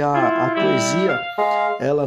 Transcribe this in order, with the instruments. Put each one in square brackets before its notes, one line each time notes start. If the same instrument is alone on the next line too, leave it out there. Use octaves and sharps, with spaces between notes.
[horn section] E4 F4
G3 E4
F5
[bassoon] G#3 [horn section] F5